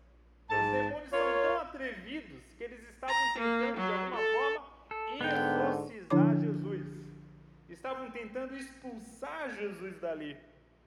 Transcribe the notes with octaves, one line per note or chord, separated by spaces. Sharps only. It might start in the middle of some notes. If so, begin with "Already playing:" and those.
G#2 A5
F4 A#4 C#5
A#5
A#3
F#3
A4
A4
G#2 D3 B3 G5
D3 F3 D4 E4 C#5 D6